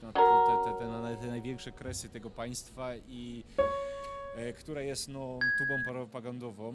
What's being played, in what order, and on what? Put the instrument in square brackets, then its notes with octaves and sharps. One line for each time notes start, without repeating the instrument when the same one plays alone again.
[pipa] F#3 A#4
[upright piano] C#5
[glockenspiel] G#6